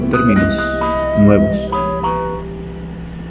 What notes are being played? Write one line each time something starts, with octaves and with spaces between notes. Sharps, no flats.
D#6 F#6
C#5
D#5 F#6 A#6
D#6 F#6
B5 D#6
B4
C#5 B5 D#6
B4 A#5 C#6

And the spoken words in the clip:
términos nuevos